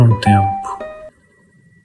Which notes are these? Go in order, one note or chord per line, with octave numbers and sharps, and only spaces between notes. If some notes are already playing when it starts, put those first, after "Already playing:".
B4
G5
D#5